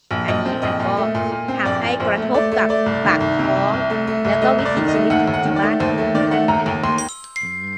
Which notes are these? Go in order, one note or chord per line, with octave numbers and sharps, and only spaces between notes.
A#1
A#1 D#5
C4
A#1 D#5
A#2
A3
A#2
A#2
C4
A#1 D5
A#2
A#1 C5
A3
A3 D5
A3
A3 D5
C2
D#3
C2
C3
C2
C2
A3
A3
C2
A3 D#5
C2
D5
D#3
D#5
A3
D#2 F#5
D#2
F#5
D#3
D5
A3
D#2 C5
A3
D#3 D5
A3 F#5
D#2 A#5
D#2
D#2 C6